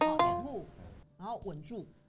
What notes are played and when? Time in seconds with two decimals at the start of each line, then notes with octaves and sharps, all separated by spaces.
0.01 D#4
0.19 F4